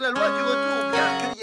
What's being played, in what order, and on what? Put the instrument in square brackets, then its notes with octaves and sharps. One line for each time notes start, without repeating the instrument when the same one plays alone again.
[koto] G#3 [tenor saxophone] C#4
[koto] C#3 F#3 G#5 [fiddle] F#4 F#5 [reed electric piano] A#4